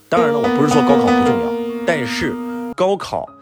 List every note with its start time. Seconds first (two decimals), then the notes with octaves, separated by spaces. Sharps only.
0.17 A#3
0.44 B3
0.71 B3
0.89 A#3
1.07 B3
1.26 A#3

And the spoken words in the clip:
当然了，我不是说高考不重要，但是高考